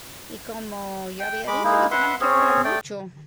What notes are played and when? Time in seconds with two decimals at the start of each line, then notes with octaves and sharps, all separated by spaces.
1.20 G5
1.48 G#3 B5 D6
1.64 G#3 A#3 D#4 E4
1.91 B4 E5 F#5 C6
2.21 C4 C#4 G#4 C#5
2.64 A3 D5 G5